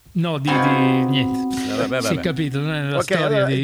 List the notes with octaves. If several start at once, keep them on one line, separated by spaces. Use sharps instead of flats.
B3 C4 D#4 F4 F#4 G#4